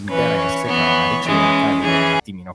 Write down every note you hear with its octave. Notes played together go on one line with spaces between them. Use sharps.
E3 C#4 B4
C#5
E3 B3 C#5
E3 G#3 C#4
E3 C#4 G#4